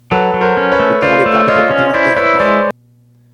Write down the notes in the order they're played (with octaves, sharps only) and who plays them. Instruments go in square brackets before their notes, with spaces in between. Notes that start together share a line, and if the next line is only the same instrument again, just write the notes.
[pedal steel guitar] F#3 [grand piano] A4 B4
[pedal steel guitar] F#3
[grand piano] A#4 C5
[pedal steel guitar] C#4
[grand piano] B4 C#5
[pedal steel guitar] A3
[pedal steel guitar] F4 [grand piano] C5 D5
[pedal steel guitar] A3
[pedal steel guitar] F4 [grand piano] C#5 D#5
[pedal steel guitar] C#4
[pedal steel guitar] E4 [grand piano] C5 D5
[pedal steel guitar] E4 [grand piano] B4 C#5
[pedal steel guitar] G#3 [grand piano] C5 D5